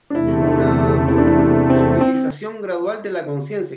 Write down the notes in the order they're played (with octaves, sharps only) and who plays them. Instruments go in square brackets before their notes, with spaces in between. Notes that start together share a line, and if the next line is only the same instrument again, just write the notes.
[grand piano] D4
[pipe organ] E2 C3 A3 [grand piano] E4
[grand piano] E4
D4
E4
D4
C4
C4